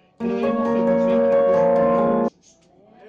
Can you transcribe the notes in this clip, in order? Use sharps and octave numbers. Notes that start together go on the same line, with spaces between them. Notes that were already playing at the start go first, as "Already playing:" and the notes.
A#3
C#5
A#4
C#5
A#3
C#5
F3
F4
G#3